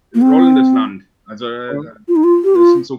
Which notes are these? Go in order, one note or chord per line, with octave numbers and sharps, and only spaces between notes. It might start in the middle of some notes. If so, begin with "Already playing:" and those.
A#3
C4
F4
D#4
F4
G4
F4